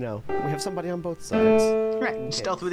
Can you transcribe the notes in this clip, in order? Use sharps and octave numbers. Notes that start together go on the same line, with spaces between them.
G4
A3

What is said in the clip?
know we have somebody on both sides. Right. Okay. Stealth with